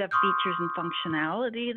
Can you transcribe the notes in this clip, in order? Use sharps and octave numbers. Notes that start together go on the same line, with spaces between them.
C6 C#6 D#6 F6 G6